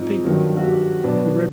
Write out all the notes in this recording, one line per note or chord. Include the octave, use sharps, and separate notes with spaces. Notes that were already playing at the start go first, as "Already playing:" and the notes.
Already playing: G#2 F3 C4 D#4
G2 D#3 F#3
F#4
G4
B2 F#3 B3 D4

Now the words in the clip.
people. We read